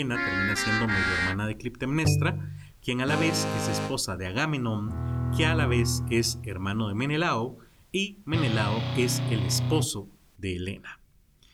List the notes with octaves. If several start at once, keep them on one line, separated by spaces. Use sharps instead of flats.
C#4 F4
A#3 C4 G4
G#3 A#3 C#4 G4 G#4 A#4
G2 D3 D#7
G#2 D#3 C4
E2 B2
B2 C#4